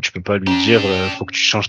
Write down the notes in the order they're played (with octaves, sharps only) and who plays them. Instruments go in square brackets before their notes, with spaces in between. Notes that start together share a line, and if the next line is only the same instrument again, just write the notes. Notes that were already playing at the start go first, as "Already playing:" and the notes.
[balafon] C#4 [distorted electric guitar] D4 G4